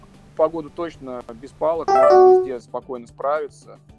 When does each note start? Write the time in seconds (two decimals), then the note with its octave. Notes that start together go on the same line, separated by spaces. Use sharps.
1.88 G4
1.95 E5
2.03 D5
2.10 F#4